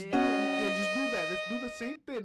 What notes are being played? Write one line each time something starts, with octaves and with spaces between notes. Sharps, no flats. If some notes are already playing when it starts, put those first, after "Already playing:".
C#4 F#4 D#5